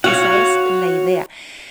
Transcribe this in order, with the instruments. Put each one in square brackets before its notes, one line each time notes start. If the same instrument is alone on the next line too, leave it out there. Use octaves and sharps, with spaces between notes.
[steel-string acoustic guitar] F#4 [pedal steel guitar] C#5 F5 F#5